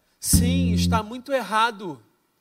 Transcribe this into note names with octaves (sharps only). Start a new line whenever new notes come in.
F2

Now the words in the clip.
sim, está muito errado